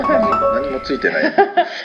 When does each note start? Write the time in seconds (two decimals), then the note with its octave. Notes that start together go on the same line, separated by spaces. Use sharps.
0.04 C#6
0.13 E5
0.23 C#6
0.32 E6
0.42 C#5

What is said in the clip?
何もついてない。